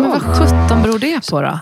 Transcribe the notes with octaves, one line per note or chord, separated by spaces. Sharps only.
E2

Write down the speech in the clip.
Men vad sjutton beror det på då?